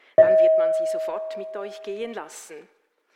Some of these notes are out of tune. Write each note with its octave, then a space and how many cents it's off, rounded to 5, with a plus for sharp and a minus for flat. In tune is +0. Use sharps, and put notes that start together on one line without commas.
D#5 +40